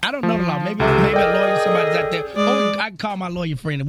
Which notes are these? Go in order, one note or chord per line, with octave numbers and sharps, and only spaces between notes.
F3
C#2 C3 A4
G#4 A#4 D5 D#5 G5
A4
G#3 G#4 D5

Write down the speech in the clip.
I don't know the law. Maybe maybe a lawyer, somebody's out there, or I can call my lawyer friend and